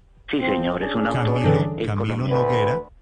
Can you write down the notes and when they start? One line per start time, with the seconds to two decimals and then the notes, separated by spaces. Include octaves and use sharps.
0.41 F3 C4
0.79 C#4 D4 G#4
1.44 G2 D3 E3
2.29 D2 B4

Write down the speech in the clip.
Sí, señor, es un autor. Camilo, Camilo Noguera,